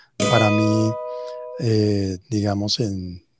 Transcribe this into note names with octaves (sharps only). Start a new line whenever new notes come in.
B4 D#5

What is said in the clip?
para mí, eh, digamos, en,